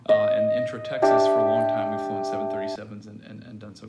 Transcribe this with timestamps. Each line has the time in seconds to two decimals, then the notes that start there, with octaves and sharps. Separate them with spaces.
0.09 D#5 D#6
1.02 D4 G4 E5